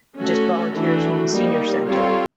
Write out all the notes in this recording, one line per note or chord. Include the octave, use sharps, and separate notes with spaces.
A3 C#4 F#4 A4
E3 A3 D4 F#4
G3 A#3 D#4
G3 C4 F4 A4 C#5